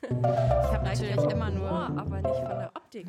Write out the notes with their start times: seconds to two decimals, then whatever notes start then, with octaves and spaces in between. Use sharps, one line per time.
0.11 B2
0.24 D5 F5
0.29 B2
0.37 E5 G5
0.47 C2 D5 F5
0.64 C2 C5 E5
0.82 B2
1.00 B2
1.18 D3 B4 D5
1.35 F2
1.53 F2
1.71 F3
1.89 D3
2.06 F2
2.24 B2 C5 E5
2.42 B2 E5
2.51 D5 F5